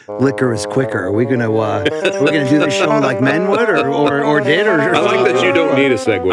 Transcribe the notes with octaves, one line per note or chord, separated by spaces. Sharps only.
G#2
A2
G#2
A2
C3
C#3
D3
C#3
D3
D#3
G3
G3
A3
G#3
G3
G#3
A3
A#3
A#3
A3
G#3
G3
G#3
A3
A3
A#3
G#3
A3
B3
C4
C#4
C#4
C4
B3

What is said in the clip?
liquor is quicker. Are we gonna uh, are we gonna do this show like men would, or or, or did? Or, or I like that you don't need a segue.